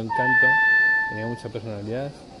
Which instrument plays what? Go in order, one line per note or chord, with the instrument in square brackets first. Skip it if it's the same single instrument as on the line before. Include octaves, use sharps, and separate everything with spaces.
[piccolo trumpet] A5